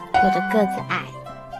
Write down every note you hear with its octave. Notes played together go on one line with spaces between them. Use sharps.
F#5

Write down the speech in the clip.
有的个子矮，